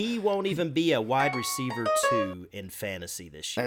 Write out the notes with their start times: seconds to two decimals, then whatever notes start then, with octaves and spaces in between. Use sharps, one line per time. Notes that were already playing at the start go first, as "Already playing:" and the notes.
1.20 F#4
1.33 C#6
1.70 A#5
1.86 D#5
2.03 C#5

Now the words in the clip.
He won't even be a wide receiver two in fantasy this year.